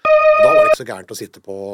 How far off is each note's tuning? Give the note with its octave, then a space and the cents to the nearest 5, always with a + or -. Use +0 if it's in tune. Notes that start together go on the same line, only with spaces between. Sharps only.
D#5 -15